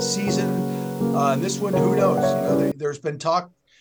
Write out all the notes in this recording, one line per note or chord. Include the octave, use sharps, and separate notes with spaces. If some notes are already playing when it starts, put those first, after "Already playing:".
Already playing: C#3 F#3 A#3 A#4 B4
C#3 F#3 A#3
C#3 F#3 A#3
C#3 F#3 A#3 A#4 C#5
B4 D5
F#5
C#5 E5
C#3 G3 C#4 E4 B4 D5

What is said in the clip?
season. Uh, and this one, who knows? You know, there, has been talk,